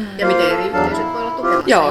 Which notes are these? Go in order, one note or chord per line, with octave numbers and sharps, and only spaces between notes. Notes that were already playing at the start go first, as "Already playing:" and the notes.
A#3 F4 C5 F5
A4
E2 F#3 D4 A4 F5 A5
E4
C4 F4 G4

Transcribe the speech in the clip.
Mm. Ja miten eri yhteisöt voi olla tukemassa Joo.